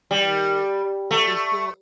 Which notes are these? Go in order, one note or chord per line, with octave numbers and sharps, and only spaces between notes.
G3
A3